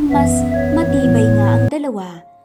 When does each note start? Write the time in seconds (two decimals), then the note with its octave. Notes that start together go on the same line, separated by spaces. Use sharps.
0.11 F#2 E3 B3 E5
0.54 C#5
0.99 A2 E3 B3